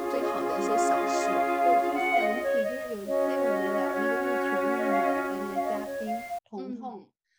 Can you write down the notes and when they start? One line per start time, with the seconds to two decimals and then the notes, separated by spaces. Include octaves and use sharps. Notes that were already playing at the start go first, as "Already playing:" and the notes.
Already playing: C#4 F4 G#4
0.13 C#5
0.21 D#5
0.50 D#5
0.70 F5
0.92 D#5
1.14 D#5
1.36 F5
1.64 F5
1.93 F#5
2.11 F5
2.20 D#5
2.42 C#5
2.64 D#5
3.06 C#4 F#4 C#5 D#5
3.28 C#5
3.49 D#5
3.70 D#5
3.92 C#5
4.77 D#5
4.90 F5
5.04 D#5
5.56 F5
5.64 D#5
5.85 C#5
6.06 F5